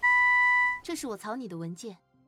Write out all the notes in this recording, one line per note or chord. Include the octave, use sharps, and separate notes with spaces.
B5